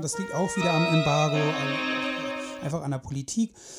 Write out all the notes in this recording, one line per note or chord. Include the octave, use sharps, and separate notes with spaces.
A#4
E5 D#6
C4 D#4 C#5